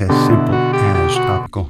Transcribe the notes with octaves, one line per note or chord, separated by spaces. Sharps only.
B2 D3 G4
E4
F#4
G4
G4
F#4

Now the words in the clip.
as simple as topical